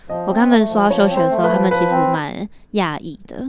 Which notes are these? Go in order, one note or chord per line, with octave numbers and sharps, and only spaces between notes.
F3 D#5
C4
A3
F3
F3 C#5
C4
C5
A3
B4
F3
F3 B4
C4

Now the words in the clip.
我跟他们说要休学的时候，他们其实蛮讶异的。